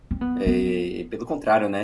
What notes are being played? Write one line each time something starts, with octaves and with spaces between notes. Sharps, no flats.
C4
B3
B3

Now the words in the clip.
É, pelo contrário, né?